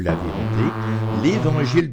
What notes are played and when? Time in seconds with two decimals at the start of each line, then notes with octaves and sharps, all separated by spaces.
0.09 E2
0.18 F#2
0.28 G2
0.39 A2
1.29 B2